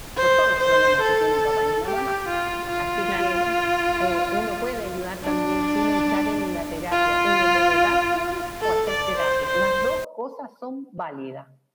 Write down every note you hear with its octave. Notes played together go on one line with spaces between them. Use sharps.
C5
C5
A4
G4
F4
F4
D4
F4
A4
D5
C5
C5